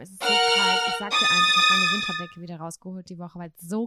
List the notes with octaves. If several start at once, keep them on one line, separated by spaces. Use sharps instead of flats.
A#4 F#5 F6
D#6 A6